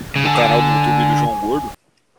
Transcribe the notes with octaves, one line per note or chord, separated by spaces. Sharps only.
C#3
D3 G#5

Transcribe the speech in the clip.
o canal do YouTube do João Gordo,